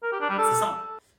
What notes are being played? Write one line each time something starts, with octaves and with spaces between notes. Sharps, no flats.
A#4
G4
D4
G3
A4